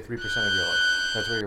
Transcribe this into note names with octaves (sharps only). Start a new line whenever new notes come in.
F#6 G6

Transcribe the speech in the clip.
3% of your life. That's what you're